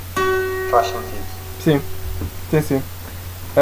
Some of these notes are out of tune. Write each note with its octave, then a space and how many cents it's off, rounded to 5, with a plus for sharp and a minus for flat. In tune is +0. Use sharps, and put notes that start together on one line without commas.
F#4 +30